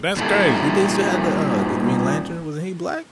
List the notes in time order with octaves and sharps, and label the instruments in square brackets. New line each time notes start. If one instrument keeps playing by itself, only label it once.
[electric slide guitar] A#2 D#3 G3 D4 E4 A4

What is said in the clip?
That's crazy. Did they used to have the uh, the Green Lantern? Wasn't he black?